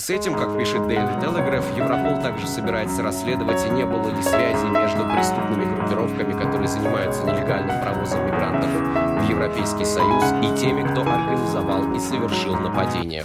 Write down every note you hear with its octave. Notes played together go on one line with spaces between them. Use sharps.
G#3
G#2
G#3
G#2
B2 F#5
F#3
C#2 C#5
C#2
C#3 E5
F#5
F#3 E5
F#2
F#2
F#3
F#2
F#3
F#2
F#3 C#5
F#2
F#3
F#2
C#5
G#3 E5
G#2
G#3 E5
G#2
G#5
F#3 F#5
G#2
F#3
G#2
C#3
G#3
C#2
C#2
B2 C#5
G#3
C#2 E5
C#2
B2 F#5
F#3
E2 C#5
E2
C#3 E5
E3
E2 E5
E2
G#3
G#2
G#3
G#2 B5
G#5
C#3 F#5
G#3
C#2
C#2
E3 G#5
G#3
F#2
F#2
F#3
G#2
F#3
G#2
B2 G#5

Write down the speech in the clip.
с этим, как пишет Daily Telegraph, Европол также собирается расследовать, не было ли связи между между преступными группировками, которые занимаются нелегальным провозом мигрантов в Европейский Союз, и теми, кто организовал и совершил нападение